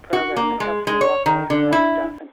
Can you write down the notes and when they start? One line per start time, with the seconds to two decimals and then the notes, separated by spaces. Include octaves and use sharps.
0.13 F#4
0.36 A#3
0.60 G#3
0.87 G#3
1.01 C#5
1.26 D#3
1.50 D3
1.73 E4